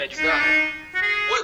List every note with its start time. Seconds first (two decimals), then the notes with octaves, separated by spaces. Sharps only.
0.18 D#4
0.29 D4
0.40 D#4
0.95 F#4
1.02 G#4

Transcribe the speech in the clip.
Edgar, Oi,